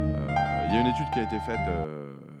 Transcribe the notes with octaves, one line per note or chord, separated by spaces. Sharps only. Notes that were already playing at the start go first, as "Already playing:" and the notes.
Already playing: D#2 D3 A3 D#4 D#5
F5
G5
F5
A5
G5
D2 D3 G3 F5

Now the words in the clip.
Il y a une étude qui a été faite